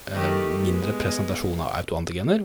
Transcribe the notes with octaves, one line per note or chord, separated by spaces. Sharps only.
D#3 A3 G4
G#3 B3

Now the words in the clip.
eh, mindre presentasjon av autoantigener,